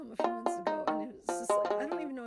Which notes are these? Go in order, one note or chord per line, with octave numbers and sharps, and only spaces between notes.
D#4
F4
F4
D#4
D#3
F3
G#3
F3
G#3
F3